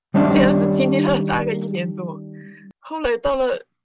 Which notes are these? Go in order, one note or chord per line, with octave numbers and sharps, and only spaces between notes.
D#3 G3 C#4 D4 E5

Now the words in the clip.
这样子经历了大概一年多，后来到了